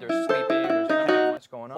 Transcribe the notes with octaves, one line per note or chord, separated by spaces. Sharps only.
E4
A4 C5
E4
F#4
E4
D#4
D#4 F#4